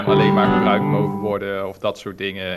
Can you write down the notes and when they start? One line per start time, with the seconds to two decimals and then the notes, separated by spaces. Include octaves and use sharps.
0.07 D3 G3
0.44 F#3 B3 D4
0.81 D3